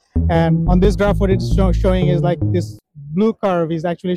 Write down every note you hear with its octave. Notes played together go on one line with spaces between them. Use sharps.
E2
E3
G1
G#1
A1
A#2
A1
D3
G#2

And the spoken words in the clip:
and on this graph, what it's show, showing is like this blue curve is actually